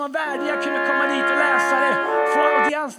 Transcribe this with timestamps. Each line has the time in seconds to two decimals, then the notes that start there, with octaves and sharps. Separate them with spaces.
0.24 G#3 C#4 F4
2.03 D4 F#4 A4 D5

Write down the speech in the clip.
var värdiga kunde komma dit och läsa det, få audiens.